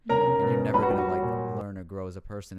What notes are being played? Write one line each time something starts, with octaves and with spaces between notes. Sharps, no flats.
C#3 A#4 A#5
C#3
B2
B2
G3 B4 B5
F#4 F#5
G3
F#4 F#5
F#3
A#2